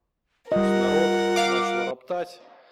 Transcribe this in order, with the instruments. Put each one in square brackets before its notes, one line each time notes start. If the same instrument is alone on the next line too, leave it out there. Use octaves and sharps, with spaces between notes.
[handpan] G3 D#5 [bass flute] F4 [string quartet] A#4 F#5
[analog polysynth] F5 D6